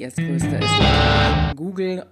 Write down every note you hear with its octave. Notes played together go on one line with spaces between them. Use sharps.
E3
G#1 E3 D4
G#4
C#2 D3 C4
D#2